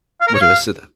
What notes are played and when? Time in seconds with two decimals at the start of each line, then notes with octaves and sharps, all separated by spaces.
0.21 F5
0.27 A#4
0.34 C#5
0.41 F5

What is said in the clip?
我觉得是的。